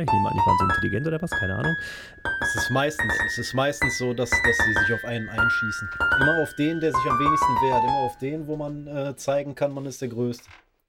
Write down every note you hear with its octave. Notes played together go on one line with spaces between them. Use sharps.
A5
A#5
B5
E6
G#6
G#6
G#6
G6
G#6
G#6
A#6
A6
A#6
B6
B6
A#6
A6
G6
F6
F6
F#6
G6
C6
D6
C#6
B5
A#5
A5
G#5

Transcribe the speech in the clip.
Ich nehme an, die waren so intelligent oder was, keine Ahnung. Es ist meistens, es ist meistens so, dass, dass sie sich auf einen einschießen. Immer auf den, der sich am wenigsten wehrt. Immer auf den, wo man äh, zeigen kann, man ist der Größte.